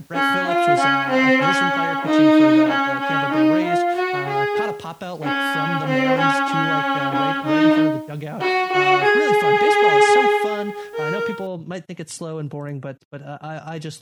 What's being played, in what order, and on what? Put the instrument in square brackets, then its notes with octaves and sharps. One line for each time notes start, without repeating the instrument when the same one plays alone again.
[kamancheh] C#4
F4
C#4
C4
C#4
D#4
C#4
C#4
D#4
F4
F#4
G#4
C#4
C4
C#4
C#4
C#4
D#4
F#4
F#4
G#4
A#4